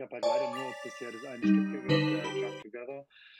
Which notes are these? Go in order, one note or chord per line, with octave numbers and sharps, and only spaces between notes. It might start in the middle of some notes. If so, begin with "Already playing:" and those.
C#5 D5 G#5 A5
D6 A6 B6 F7
G3 D#4
D3 D#4 B4 C5 B6 E7
G4 B5